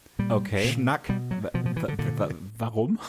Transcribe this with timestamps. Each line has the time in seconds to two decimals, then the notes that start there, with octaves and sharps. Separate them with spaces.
0.19 A#2 G3
0.64 A#2
1.09 B2 G3
1.31 F#3
1.54 B2 F3
1.66 F3
1.76 E3
1.88 D3
1.99 A#2 D3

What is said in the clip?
Okay. Schnack. Warum?